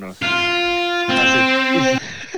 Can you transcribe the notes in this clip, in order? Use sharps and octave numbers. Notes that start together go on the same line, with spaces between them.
F4
C4